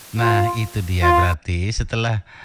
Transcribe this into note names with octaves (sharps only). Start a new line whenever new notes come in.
F4
F4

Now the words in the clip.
Nah itu dia berarti setelah